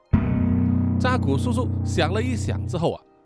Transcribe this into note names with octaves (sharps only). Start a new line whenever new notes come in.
F#2 B2 A3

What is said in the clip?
扎古叔叔想了一想之后啊，